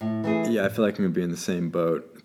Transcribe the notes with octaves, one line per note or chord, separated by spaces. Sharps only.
A2
E3 A3 E4 G#4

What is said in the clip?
Yeah, I feel like I'm gonna be in the same boat.